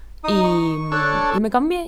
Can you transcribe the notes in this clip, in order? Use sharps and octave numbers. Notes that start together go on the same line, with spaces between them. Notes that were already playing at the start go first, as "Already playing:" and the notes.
D#4 D#6
C#6
D4 A4 C#5 F#6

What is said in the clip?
Y, y me cambié.